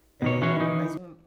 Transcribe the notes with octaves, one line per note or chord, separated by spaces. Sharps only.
B2 D#3 C#5
E3 C#4 F#4 G#4 C#5
D#3 E3 D#4